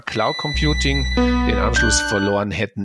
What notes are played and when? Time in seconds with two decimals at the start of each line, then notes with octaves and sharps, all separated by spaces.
0.12 B6
0.54 B1
1.17 B3
1.76 D4 F#6 G6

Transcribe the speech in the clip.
Cloud Computing den Anschluss verloren hätten.